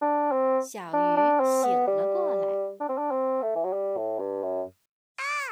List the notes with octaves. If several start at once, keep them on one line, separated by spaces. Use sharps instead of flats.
D4
C4
D4
D4
C4
B3
G3
D4
C4
D4
C4
A3
E3
F#3
G3
A2
G2
F#2